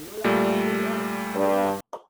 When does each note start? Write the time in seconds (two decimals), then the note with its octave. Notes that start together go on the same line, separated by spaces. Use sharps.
0.24 A#2 G3 A3
1.36 G2